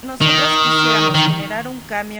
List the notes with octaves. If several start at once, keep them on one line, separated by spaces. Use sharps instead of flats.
D#3
D#3